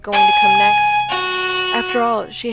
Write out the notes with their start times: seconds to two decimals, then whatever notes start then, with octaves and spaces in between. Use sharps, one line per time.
0.12 G#5
1.10 F#4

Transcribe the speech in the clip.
going to come next. After all, she